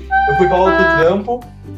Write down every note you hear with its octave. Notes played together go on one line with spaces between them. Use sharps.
G5
E4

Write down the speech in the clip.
eu fui para outro trampo,